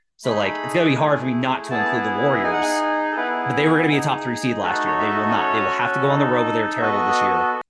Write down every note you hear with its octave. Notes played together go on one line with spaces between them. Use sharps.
A3 D#4 G#4 B5
A3 E4 G#4
B3 E4 G#4 A5
D#4 G#4 G#5
F#5
G#5
A4
B3 E4 G#4 B4
D#4 G#4
A3 D#4 F#4 A4 B4
C#5
E5
D#5
D#5
C#4 F#4 A4 C#5
D#4 A4
E5
B3 F#4 A4 D#5